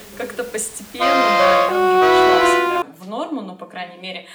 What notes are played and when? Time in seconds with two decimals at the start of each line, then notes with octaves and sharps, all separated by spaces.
1.01 F4 C5 D#5
1.39 C#5
1.72 F#4
2.02 E4 B4
2.41 F4